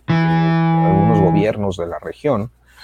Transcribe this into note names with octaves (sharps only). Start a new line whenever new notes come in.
E3